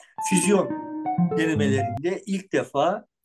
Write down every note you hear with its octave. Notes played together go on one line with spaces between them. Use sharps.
A5
D4
F4
D5
D#4
F#5
F3
A4
G#2
F5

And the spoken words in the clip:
füzyon denemelerinde ilk defa